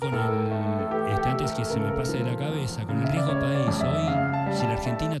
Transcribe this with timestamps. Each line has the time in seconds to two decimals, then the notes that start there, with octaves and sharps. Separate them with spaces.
0.02 A#4
0.12 A2 A4
0.51 A3
0.79 A4
0.90 E3 G4
1.12 G4
1.17 A4
1.30 A3
1.43 A#4
1.70 C#3 A#4
1.80 A4
1.90 A#4
2.09 F3
2.49 E2
2.89 C#3
3.04 E5
3.17 D5
3.28 C#3 C#5
3.55 D5
3.68 F2
3.81 E5
4.07 C#3 F5
4.33 A5
4.46 G3
4.60 A5
4.86 A3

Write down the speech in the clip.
con el, este, antes que se me pase de la cabeza, con el riesgo país, hoy, si la Argentina